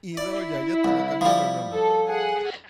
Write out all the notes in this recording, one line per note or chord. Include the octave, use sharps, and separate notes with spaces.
E4 D5
C2
F3 G3
A4
G#4 F#5